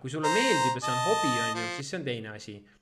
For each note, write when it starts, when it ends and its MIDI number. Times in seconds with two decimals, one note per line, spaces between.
0.24 0.72 72
0.24 0.72 82
0.83 1.54 75
0.83 1.54 81
1.55 1.78 53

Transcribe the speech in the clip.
kui sulle meeldib ja see on hobi, on ju, siis see on teine asi